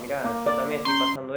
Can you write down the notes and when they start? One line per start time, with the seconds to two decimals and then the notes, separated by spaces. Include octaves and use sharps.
0.24 A#3 D6
0.46 D5
0.85 C#4 A#5 C6 G6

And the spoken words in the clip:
mirá, yo también estoy pasando